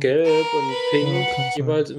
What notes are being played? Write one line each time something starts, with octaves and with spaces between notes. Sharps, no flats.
A#4
B4
F#5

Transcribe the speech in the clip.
gelb und pink, ja, jeweils sein.